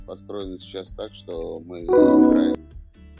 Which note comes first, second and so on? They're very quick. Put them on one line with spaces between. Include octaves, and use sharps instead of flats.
F#4 B4 D#4 C#4 B3